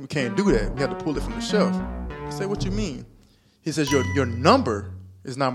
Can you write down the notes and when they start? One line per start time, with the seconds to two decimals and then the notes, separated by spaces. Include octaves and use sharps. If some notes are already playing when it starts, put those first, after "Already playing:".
0.20 G3
0.49 D1
0.77 F#3
1.14 F#1
1.30 A#3
1.49 F#3
1.79 B1
2.10 D3
2.57 D1
3.87 F#2 B5 B6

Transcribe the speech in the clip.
we can't do that. We had to pull it from the shelf. I say, what you mean? He says, your your number is not